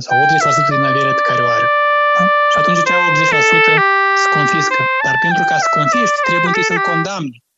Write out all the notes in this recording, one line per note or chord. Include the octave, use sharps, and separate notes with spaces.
G5
E5
D5
D5
C5
A4
G4
C5
A5
G5
E5
E5
D5
D5
C5
G4
A4
A4
G4